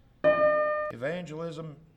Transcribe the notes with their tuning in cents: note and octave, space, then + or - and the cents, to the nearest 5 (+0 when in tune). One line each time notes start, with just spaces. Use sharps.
D5 +45